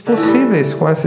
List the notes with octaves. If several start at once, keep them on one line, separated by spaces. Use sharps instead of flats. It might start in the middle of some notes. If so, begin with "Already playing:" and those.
D3
A3
E3
A2
G3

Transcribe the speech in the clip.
possíveis com essa